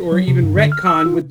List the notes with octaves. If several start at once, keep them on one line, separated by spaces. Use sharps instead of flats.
F#3
C3
G2
D3
F6
E6
F4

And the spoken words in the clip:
or even retcon with